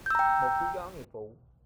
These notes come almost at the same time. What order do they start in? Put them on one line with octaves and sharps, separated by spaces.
G6 E6 A#5 G5